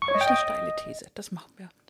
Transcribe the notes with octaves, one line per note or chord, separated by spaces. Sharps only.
C#6
C#5
D#5
G5
D#5